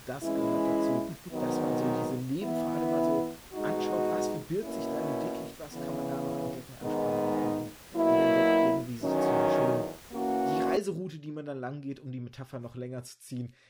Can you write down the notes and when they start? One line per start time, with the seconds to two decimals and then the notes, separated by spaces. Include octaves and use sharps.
0.23 E3 G#3 C#4 E4
1.32 G#2 D#3 F#3 B3
2.43 E3 B3 E4
3.53 B2 G#3 D#4 F#4
4.62 B2 A#3 C#4 E4
5.73 C#3 E3 B3
6.83 G#2 D#3 G#3 B3 D#4
7.93 B2 F#3 A#3 E4
9.03 E2 D#3 F#3 C#4
10.13 E3 A#3 C#4 F#4